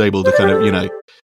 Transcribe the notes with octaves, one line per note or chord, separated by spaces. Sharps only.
C5
D5
G4
A4